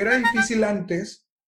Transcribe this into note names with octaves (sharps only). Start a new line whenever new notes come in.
G5
A#5
G5